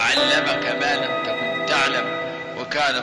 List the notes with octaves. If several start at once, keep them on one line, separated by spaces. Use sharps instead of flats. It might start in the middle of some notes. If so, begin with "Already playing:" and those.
C3 E3 D4 E5 D#6